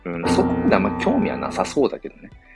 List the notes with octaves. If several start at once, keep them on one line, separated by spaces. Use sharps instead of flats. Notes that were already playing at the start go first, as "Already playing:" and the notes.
B1 F2 A#4